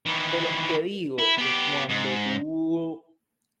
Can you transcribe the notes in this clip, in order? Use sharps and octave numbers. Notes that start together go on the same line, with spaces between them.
D#3 E3
E4
B3 G4
G#2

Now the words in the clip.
De los que digo que cuando tú